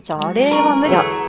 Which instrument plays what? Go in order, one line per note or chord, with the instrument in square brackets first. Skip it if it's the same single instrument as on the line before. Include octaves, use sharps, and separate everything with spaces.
[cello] F#3 G#3
[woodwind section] F#2 E3 C#4 [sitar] A#4 [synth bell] A#5 C#6
[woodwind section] E2 D3 [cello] E3 G#4 [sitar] F#3 A3